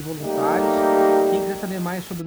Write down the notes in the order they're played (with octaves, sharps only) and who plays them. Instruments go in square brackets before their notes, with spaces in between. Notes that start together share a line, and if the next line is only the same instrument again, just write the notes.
[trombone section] G3 A3 A#3 D#4 G4